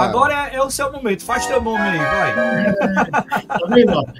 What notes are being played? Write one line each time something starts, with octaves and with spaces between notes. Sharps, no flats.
G2 B3 A#5
C#4 E4 F#5 G#5
C#5 D#5 G5
B2 A#3 C5 D#5 G5